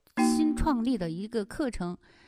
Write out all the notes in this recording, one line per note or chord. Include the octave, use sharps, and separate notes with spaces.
A#3 D#4 F#4 G5